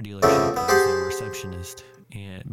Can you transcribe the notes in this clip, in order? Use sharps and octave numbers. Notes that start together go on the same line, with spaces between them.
F2 C#3 E3 A3 B3
B3
G4 G#4 C5 F#5 A5